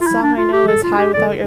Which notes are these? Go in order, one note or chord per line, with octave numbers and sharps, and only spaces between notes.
F4
E4
D4
F4
G4
A4
F4
G4
D5